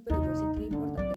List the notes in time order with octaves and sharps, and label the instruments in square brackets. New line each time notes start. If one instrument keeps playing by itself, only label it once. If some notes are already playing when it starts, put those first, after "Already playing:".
[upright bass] F1 D#2 [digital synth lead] D#4
[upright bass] A3
[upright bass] G2 C#4 [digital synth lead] D3
[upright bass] F#3 C4 [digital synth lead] D5